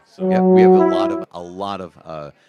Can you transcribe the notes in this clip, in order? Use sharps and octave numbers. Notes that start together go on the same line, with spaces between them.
F#3
E4